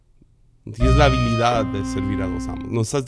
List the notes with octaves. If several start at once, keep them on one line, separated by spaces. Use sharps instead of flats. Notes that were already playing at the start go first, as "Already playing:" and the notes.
B1 D#5
A#1 C4